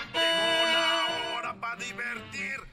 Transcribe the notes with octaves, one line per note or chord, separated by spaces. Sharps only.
E4 F#6